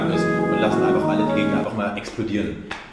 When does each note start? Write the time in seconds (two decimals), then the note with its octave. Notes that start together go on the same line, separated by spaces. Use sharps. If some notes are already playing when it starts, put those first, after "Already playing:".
Already playing: F#1 E2 C#3 E3 G#3
0.11 G#4
0.40 G#4
0.69 F#4
0.97 D#2 D#3 G#3 D#4
1.26 C#4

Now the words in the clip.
gut ist. Und lassen einfach alle die Gegner einfach mal explodieren.